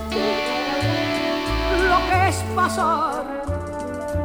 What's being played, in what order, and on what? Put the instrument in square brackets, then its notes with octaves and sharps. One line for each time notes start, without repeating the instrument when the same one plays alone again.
[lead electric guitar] D4 F#4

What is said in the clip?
tú lo que es pasar